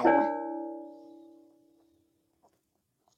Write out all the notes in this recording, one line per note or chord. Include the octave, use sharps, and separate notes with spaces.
D4 E4 A#4 C#5 D5 G#5